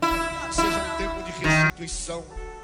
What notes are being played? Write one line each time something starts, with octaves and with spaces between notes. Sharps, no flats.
E4
E4
D#3